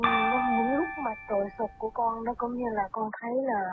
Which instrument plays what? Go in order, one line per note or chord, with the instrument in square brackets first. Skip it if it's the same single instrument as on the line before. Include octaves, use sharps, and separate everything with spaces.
[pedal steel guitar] G5 A5 D6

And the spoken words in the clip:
trong những lúc mà trội sụp của con đó cũng như là con thấy là